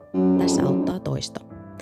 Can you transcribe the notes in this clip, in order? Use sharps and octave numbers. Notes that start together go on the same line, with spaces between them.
F#2
F2
G#2
F#2